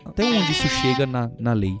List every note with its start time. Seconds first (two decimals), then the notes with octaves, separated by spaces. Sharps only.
0.22 D4
0.31 E3
0.41 D4
0.50 F#4
0.60 C4